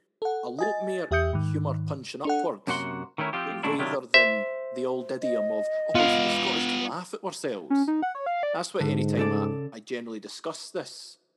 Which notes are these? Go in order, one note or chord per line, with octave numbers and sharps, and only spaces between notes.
A4 F#5
D#5 G#5 A6
E2 G4 E5 D#6 G6 C#7
G#2 D#3
D4 A4 F#5
F#2 C3 A#3 F#4 F#5 C6
D#3 A3 C#4 E4 A#4
F3 C4 F4 G4
D#2 A#2 C#3 A3 D4 E4
C3 D#3 F#3 D4 E4 F4
C5 E5
D#5
B3 F4 F5
C#4
D#4
F#5
C#5
F5
D5
G#2 D3
C#3 A4 D5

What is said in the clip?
A lot more humour punching upwards, Yeah. rather than the old idiom of, oh, well, you see, the Scottish can laugh at ourselves. That's what any time I, I generally discuss this